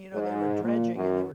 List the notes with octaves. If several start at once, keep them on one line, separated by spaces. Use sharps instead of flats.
G#2
A#2
F#2